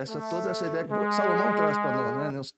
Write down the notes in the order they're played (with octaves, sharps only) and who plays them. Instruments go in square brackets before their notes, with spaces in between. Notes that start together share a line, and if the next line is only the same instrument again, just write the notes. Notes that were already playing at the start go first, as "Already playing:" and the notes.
[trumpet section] A3
G#3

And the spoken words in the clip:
Essa, toda essa ideia que Salomão traz para nós, né? nos